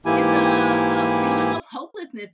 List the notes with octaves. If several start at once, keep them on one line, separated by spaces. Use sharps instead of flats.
G#2 E3 A#3 E4 G4 G#5